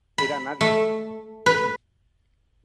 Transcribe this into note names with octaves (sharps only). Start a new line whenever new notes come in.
B5
A3
B4